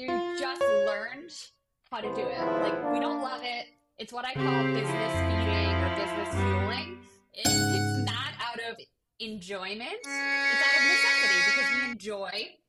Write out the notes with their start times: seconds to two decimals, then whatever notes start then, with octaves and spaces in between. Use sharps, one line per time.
0.08 F4
0.61 C#5
2.02 C2 B3 C5
2.38 G#1 D#2 C#3 F3 B3 E4
2.82 A#3 D4
4.35 C#3 C4 G4
4.82 F3 E4
5.14 F2
6.33 F#2 G3 B3
7.45 G#2 C#3 F#5
10.06 C#4 C#7